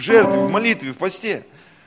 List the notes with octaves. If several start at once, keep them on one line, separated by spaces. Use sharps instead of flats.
C4
C#4
G3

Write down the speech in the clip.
жертве, в молитве, в посте.